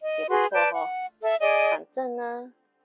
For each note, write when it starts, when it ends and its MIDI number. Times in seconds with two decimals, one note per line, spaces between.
0.01 0.27 75
0.29 0.46 66
0.29 0.46 68
0.29 0.46 71
0.29 0.46 84
0.53 0.69 71
0.53 0.69 74
0.53 0.69 81
0.53 0.69 91
0.73 1.05 78
1.22 1.35 69
1.22 1.35 76
1.40 1.74 68
1.40 1.74 74
1.40 1.74 75
1.40 1.74 80